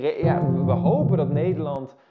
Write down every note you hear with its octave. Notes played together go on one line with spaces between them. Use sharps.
C3 F3
C3
F3
G#2
D#3
A#2
C3
A#2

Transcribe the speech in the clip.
Ja, we hopen dat Nederland